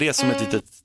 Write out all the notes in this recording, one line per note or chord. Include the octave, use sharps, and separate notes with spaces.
C#4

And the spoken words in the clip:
det som ett litet